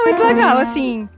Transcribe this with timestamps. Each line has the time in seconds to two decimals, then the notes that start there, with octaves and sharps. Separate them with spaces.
0.06 E4
0.12 F4
0.18 F#4
0.23 C4
0.29 A#3